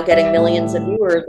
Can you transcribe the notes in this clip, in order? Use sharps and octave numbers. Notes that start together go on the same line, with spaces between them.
G3 E5
A2